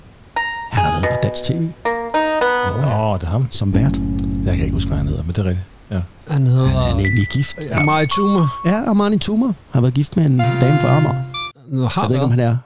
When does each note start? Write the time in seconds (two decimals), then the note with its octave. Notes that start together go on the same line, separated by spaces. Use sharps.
0.36 A#5
0.77 G#4
1.03 B2
1.85 A#3
2.14 D#4
2.41 B3
3.72 F#1 F#2 A2 C#4
6.66 C2
7.05 B6
7.77 C#7
8.11 C#6
10.39 C3 F4 F5
11.34 D6